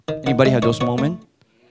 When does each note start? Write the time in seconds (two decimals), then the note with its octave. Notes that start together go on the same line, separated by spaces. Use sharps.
0.08 D#3
0.26 D#3 F#5
0.45 G#3 E5
0.62 D#3 C#5
0.81 B2 C#5
0.98 A3